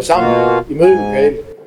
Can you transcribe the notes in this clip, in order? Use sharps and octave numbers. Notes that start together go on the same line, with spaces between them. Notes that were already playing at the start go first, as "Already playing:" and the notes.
B2 A#3 F4 F#4 F5
G#2 G#5